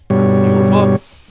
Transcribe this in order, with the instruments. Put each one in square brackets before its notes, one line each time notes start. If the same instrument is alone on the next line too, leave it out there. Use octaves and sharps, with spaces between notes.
[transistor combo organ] G2 B2 G3 C#5